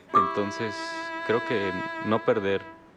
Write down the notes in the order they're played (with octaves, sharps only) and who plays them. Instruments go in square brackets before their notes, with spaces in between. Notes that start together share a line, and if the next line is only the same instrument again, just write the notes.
[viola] E4 [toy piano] G4 D6 E6